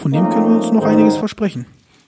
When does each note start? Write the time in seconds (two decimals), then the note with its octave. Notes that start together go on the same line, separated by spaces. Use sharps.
0.12 F3 A3 A#3 C4 C#4 D#4
0.78 A1 G#2 D#3 D#4 G#4 C5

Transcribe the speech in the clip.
von dem können wir uns noch einiges versprechen.